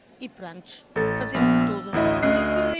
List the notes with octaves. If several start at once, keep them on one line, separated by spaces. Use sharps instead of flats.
A1 A4 A6
A#1 B3
E6
A1 D2 E4 D#5
D2 C#4 D#5 F#6 C7